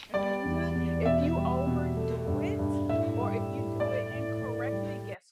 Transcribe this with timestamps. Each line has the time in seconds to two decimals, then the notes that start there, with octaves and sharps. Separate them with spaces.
0.14 G3 D5
0.45 E2
0.75 E2
1.05 B2 E5
1.36 G3
1.66 B2
1.97 A3
2.27 G2
2.59 G2
2.89 A2 E5
3.19 G3
3.50 A2
3.80 A3 D5
4.11 A2
4.41 A2
4.72 G3